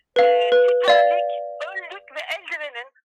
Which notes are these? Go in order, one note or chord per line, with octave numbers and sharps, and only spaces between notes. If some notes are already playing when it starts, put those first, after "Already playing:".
B4 F5
B4
D5 F5